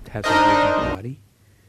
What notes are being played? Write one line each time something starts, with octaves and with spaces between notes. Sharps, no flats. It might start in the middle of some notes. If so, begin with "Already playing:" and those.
D4 D#4 A#4 C5 D#5
B1